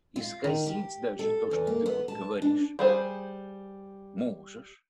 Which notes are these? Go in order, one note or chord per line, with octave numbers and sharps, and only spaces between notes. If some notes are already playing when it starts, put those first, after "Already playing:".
F4
D#3
G4
A4
E2
A#3
B3
A5
D4
G3 G#4 C5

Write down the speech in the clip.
исказить даже то, что ты вот говоришь? Можешь.